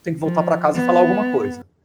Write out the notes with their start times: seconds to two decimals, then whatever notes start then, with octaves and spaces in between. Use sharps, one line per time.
0.21 F3
0.75 B3